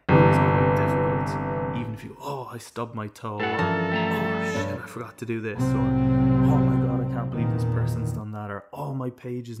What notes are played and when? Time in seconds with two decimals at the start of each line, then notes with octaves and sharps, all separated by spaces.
0.09 G1 C3 E3
3.40 A2 A4 F#5 G#5
3.59 G2 E3 F3 C#4 A#4 A5
3.92 G3 A3 A#5
4.55 G2 C#4
5.55 C2 A2 C3 F#3 C4
7.32 E2 A#2 D#3